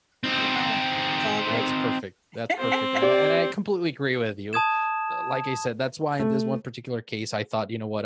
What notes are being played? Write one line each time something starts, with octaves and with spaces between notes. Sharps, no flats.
C4 D#4
C4 C5
G4 D5
A5 D#6 G#6 E7
A3